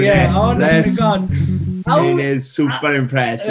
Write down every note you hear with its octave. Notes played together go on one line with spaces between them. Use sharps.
E2 C#3 E3
F#3
F#3
F#3
E3 A3
F#3 B3
E3 A3
F#3
F#2 C#3 E3
E3
F#3
E3
F#3
E3